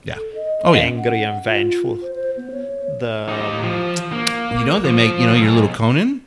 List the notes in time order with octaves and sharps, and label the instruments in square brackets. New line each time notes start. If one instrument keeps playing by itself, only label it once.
[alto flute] A4
D#5
C#4
F#5
F4
C5
C5
B3
C#5
[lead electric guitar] D#4 G4
F3
A#3
F3
B1